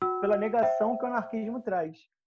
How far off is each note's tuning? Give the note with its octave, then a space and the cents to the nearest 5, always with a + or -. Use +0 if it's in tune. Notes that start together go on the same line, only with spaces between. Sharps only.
F#4 -25 F#5 +30 E6 -25
C5 +0 E5 +0 G5 -30